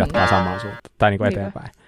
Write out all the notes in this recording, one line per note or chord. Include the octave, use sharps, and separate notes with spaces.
A#2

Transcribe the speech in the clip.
jatkaa samaan suuntaan, tai niin kuin eteenpäin.